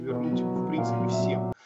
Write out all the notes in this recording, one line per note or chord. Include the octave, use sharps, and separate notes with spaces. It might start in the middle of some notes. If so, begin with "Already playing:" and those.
Already playing: E3
B2
F#3
F#3
A#2 F5
F#3
E5
F#3